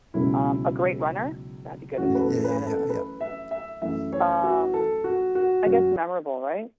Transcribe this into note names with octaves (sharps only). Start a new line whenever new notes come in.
C#2 B2 F#3 C#4 E4
F#2 E3 A3 C#4 F#4
B4
A4
B4
A4
B4
E5
E5
F#2 E3 A3 E5
C#5
F#4
A4
F#4
F#4
F#2 F#3 C#4 F#4